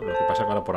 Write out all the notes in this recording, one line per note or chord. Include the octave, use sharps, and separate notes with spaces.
A4
C5
A5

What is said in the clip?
lo que pasa que ahora por